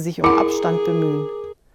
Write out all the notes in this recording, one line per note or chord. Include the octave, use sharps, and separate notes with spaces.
E4 G#4 A#4 F#5 A#5 D6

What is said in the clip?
sich um Abstand bemühen.